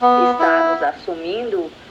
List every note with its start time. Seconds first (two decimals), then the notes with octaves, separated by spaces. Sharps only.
0.02 B3
0.40 E4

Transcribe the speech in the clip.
estados assumindo